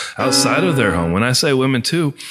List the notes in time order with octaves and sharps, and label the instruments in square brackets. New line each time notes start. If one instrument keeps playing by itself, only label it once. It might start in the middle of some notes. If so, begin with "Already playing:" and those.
[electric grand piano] C3 C#4 B4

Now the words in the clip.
outside of their home. When I say women too,